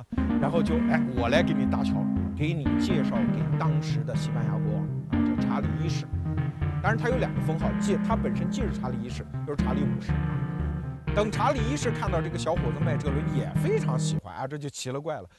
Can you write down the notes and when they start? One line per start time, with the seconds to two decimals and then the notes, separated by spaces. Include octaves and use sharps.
0.12 A#3
0.17 D#2 G#3 C4
0.29 A#3 D4
0.42 D3 G#3 C4
0.55 G#3 C4
0.66 D#2 G3 A#3
0.92 D3
1.17 F2 C4
1.26 A#3
1.35 G#3 C4
1.41 D3
1.66 F2
1.92 D3
2.16 F2
2.41 D3
2.66 F2 A#3 D4
2.89 D3 G#3 C4
3.14 D2 G3 A#3
3.27 D#3 G3
3.39 C3 D#3
3.52 D3
3.64 D2 D#3
3.89 C3
4.14 D2 D#3 G3
4.39 C3
4.64 D2
4.88 C3
5.13 F2 A#3 D4
5.38 C3 G#3 C4
5.63 F2 D#3
5.88 C3
6.12 F2
6.25 D#3
6.37 C3 D#3
6.61 F2 D3
6.86 C3 D#3
7.11 C2 D#3 G3
7.36 C3 D#3 G3
7.61 C2 F3 G#3
7.86 C3
8.10 C2
8.35 C3
8.60 C2
8.84 C3
9.09 D2
9.34 C3
9.59 D2 F3 G#3
9.84 C3
10.08 D2 D3 F3
10.34 C3
10.59 D2
10.83 C3
11.07 C2 D#3
11.33 A#2 D3
11.57 C2 D3
11.81 A#2 D#3
12.07 C2 D#3
12.32 A#2
12.56 C2 D3 F3
12.81 A#2 D3 F3
13.06 D2 D#3 G3
13.31 D3
13.55 D2 D#3 G3
13.80 D3